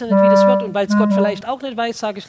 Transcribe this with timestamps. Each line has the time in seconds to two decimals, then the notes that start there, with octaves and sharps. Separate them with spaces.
0.10 G3
0.88 G#3
1.09 G3